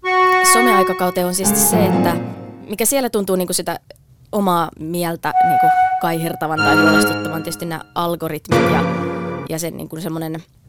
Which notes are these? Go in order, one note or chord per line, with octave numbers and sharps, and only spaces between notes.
F#4 C#6
C#3 G#3 G4 A4
G#2 C#3 F3 F#3 A3
A#2 C4 C#4 D#4
F#5
G#2 F6
G2 C#3 F3 A#3 B4 D6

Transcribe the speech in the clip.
someaikakauteen on siis se, että mikä siellä tuntuu niin kuin sitä omaa mieltä niin kuin kaihertavan tai huolestuttavan tietysti nämä algoritmit ja, ja sen niin kuin semmoinen